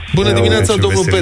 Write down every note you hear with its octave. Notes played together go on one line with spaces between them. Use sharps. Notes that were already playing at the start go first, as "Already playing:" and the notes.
A#2